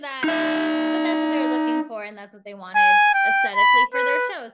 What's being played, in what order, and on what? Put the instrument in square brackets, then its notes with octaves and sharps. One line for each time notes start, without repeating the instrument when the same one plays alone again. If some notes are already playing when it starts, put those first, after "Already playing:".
[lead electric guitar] D#4 E5
[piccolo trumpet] G#5
G5
B5
B4